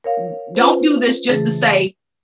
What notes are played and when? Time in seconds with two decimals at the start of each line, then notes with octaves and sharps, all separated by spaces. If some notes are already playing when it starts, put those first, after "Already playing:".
0.04 A#4 C#5 F5
0.55 C#4 F4 B4 C5
1.29 C#3 E3 A3 G#4 A6